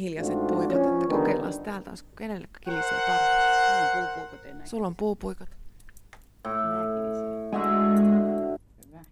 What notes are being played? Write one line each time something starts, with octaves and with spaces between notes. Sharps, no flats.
G#2 A3 C4 D4 F4 F#4
F3 C#4
D3 D#3 G3 B3
A#4 C5 F#5
A2
D3 G#3 F#4 E5